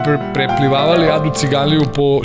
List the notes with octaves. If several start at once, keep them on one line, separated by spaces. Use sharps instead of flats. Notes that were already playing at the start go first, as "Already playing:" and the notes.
Already playing: A#2 E5 F#5
G3
F#5
A#2 F5 G5
G3 D5 E5
C#5 D#5
A2 C5 D5
A2
A2